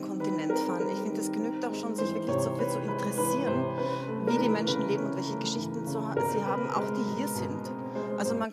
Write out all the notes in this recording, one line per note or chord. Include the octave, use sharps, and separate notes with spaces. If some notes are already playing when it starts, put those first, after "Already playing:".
Already playing: D#3 G3 C4
D#3 B4
C4 A#4
G3 A#4
D#3
C4
G#3
E3 C5
C3 C#5
C4 B4
G#3 B4
E3 B4
C3 C5
C#4 B4
A3
A#4
E3 B4
C#3 B4
C#4
A3
E3
C#3
B2 A#4
C4 B4
G#3
B2
B2
C4
G#3 C5
B2 C5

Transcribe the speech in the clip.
Kontinent fahren. Ich finde, es genügt auch schon, sich wirklich dafür zu interessieren, wie die Menschen leben und welche Geschichten sie haben, auch die hier sind. Also man